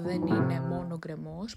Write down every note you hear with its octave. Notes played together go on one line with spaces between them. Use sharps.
F2
G#2
E2
A2
C3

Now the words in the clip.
δεν είναι μόνο γκρεμός,